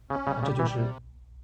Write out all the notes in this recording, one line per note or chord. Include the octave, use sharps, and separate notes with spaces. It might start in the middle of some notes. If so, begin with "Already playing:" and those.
C#3 C#4
C#3 G3
C#3 G4
E3 G3
C3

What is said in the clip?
呃，这就是